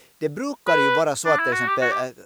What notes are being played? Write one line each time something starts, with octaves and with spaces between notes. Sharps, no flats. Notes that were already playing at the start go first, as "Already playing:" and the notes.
B4
D4
E4
F#4
G4
F#4
G4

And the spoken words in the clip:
det brukar ju vara så att till exempel eh,